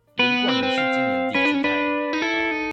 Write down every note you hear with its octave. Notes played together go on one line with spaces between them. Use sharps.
B3 B4
C4
C4
F5
C#4 B4
D4
C#4
D4 B4
D#4
E4 A4
D#4